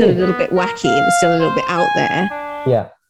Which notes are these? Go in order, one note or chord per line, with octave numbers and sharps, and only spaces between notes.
B3
A#4
F5
C5
G#5
D4